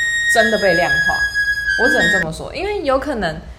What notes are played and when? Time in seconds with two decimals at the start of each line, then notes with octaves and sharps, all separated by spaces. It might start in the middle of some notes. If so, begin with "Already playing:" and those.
Already playing: A#6
0.38 G#6
1.67 G6
1.83 G#6
1.99 A#6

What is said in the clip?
真的被量化，我只能这么说，因为有可能